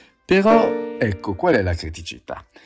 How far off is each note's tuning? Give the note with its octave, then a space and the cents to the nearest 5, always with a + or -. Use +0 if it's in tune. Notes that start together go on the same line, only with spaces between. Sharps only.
A#3 +0 D4 +10 A4 +5